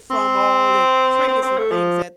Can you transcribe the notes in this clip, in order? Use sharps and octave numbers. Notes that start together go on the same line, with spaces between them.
C4
C4
C4
A3
F3